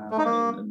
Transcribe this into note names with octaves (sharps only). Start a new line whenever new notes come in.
A3
D#4
A#3